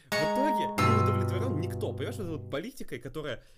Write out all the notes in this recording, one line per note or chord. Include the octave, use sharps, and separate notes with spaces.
G#3 A#5 C#6
G2 B2 F4 E6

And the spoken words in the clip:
В итоге не удовлетворен никто. Понимаешь, вот эта вот политикой, которая...